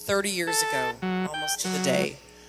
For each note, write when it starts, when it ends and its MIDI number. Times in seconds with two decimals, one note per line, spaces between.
0.47 0.91 69
1.02 1.26 54
1.34 1.55 79
1.65 2.04 54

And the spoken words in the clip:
30 years ago, almost to the day.